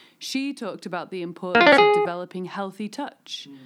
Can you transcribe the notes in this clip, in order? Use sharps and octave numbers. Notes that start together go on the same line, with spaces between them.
A#3
F4
D4
C#4
G#4